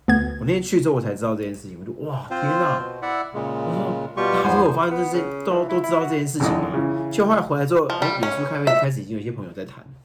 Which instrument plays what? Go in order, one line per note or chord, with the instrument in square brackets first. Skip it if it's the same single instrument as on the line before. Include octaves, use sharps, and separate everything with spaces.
[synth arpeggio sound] D2 B3 G#6
[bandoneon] C4 F4 C5
B2
E4 D5 E5 F#5
A#2 C#3 G#3
B2 G3 F4 G4 C#6
E2 G#2 F3 B3 C5 G#5
[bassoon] B3
C#3
E3
E4
E4
F#4
[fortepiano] G#1 F2 D3 E3 D#5
C#3 E3
[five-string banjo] F3
G3
C#4
E5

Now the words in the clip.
我那天去之后我才知道这件事情，我就哇天哪、我说大家都有发现这些，都都知道这件事情吗？就后来回来之后，哎、脸书开会开始已经有一些朋友在谈，